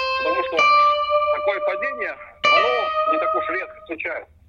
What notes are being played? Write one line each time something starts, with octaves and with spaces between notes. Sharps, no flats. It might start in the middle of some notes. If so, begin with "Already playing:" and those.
Already playing: C5
D5
D5
D#5